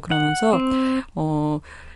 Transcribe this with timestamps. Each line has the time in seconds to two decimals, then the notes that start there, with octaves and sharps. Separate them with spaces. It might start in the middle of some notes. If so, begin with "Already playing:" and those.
0.11 F#5
0.53 C4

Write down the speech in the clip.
그러면서 어